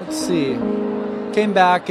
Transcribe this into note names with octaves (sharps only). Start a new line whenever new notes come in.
D#4
C4
C4
A#3
G#3